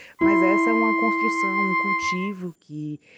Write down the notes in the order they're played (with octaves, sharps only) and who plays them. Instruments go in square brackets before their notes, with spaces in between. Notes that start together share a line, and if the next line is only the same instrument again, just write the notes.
[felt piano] E4 [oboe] C6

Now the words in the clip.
mas essa é uma construção, um cultivo que